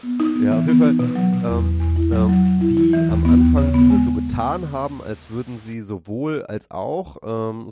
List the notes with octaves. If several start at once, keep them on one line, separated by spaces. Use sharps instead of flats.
B3
D#4
B3
E3
B3
D#4
B2
F#3
B2
E2
B2
E2
E4
F#3
F#3
F#3
E4
E4
E3
D#2
B3
D#2
C#3
B3
G#3